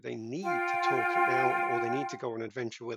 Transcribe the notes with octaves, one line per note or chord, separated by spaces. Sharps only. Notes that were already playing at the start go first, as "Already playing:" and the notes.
F4 G5